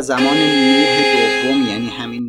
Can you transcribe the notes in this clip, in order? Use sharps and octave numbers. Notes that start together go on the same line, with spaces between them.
C4 G#4